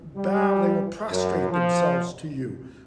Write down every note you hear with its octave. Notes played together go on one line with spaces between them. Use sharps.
G3
F#2
F3